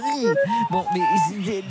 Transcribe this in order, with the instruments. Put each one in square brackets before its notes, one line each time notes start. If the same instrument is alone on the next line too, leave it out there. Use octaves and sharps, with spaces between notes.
[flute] A5
A#4
C#5
A#5
A5
G#5
A5